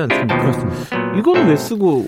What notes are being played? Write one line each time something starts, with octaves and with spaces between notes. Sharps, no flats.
G#3 C4 D4 E4 F4 G4
D#2 B2 F3 G5 A5
A#2 F#3 B3
B1 G#2 F#3 C4 A4 E5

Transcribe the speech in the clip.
않습니까? 그렇습니다. 이거는 왜 쓰고